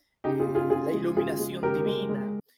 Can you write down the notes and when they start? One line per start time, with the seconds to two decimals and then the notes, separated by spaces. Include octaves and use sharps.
0.24 C#3 D#4 G4
0.40 F4 G#4
0.48 C#3
0.55 F4 G#4
0.70 C#3 F4 G#4
0.93 G#3
1.16 C#3 F4 G#4
1.40 G#3
1.63 C#3 G4 A#4
1.86 G#3
2.09 G#3